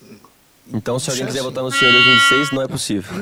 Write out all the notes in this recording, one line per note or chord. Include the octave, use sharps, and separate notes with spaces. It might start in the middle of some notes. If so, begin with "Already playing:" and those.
C#4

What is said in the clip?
Então, se alguém quiser assim. votar no senhor em 2026, não é possível.